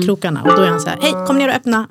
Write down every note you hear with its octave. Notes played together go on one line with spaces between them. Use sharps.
D4 A4 C5 D6
F#3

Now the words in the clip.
i krokarna. Och då är han så här, hej kom ner och öppna.